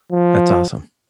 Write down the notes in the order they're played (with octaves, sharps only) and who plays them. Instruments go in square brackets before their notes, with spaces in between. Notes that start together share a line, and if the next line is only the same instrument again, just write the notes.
[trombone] F3